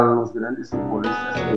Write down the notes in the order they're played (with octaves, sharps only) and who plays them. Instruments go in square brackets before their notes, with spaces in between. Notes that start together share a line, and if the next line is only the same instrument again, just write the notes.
[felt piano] C2 D4
[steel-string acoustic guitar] B3 B4 [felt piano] G#5 D#6
[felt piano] F1 A#1 [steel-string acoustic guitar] D3 F#3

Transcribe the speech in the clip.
los grandes futbolistas se